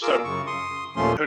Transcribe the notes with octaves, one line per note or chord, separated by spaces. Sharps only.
F4 G#4 A#4 D6 E6
F#2 C#3 C#6
C6 D#6
D#2 A#2 F3 A3 C#4 C6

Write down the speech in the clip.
So who